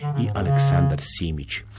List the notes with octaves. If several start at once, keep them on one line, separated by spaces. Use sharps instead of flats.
D3
C#3
G#2
E2
C#3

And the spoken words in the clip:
i Aleksandar Simić.